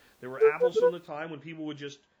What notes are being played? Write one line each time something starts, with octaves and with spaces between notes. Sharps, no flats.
A4
B4
A4
B4